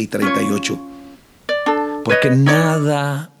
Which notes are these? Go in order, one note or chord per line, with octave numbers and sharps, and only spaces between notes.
C#4 F4 C#5
D5
D4 A4
B4 C#5 D#5
D#4 C#5 D5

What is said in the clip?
y 38. Porque nada